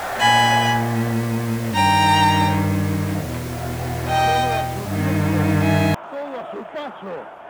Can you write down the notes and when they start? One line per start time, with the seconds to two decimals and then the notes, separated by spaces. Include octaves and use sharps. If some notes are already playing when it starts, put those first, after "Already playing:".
0.20 A#2 G#5 B5
1.74 G2 D#3 G5 A#5
3.29 E2 B2
4.07 D#5 G5
4.84 G2 D#3
5.62 E5 G#5